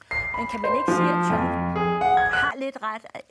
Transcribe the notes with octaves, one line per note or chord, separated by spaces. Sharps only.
C7
B5
C5
F3
F2
G#4
F#5
G#6
F#6